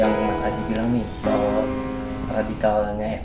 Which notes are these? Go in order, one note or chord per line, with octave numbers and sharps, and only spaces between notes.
E4 G#4 A#4 B4 F#5
G#2 G#3 C4 G4 G5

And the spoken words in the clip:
yang Mas Aji bilang nih soal radikalnya